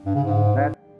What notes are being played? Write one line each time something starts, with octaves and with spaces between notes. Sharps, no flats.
G2
C#3
G#2